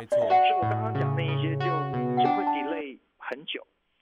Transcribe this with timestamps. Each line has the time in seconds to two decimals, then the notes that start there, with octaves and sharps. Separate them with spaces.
0.12 D5
0.22 E5
0.30 F#4 F#5
0.62 A2
0.95 C#3
1.28 C#3
1.60 F#4
1.93 B2
2.17 F#5
2.25 D4 G5
2.47 A5